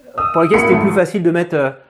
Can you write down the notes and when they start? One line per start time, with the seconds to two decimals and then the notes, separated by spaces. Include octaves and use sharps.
0.18 D#6 E6
0.54 A1 A#3 F#4 B5 C#7
0.72 G#2 F#3 A3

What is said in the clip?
pour lequel c'était plus facile de mettre euh,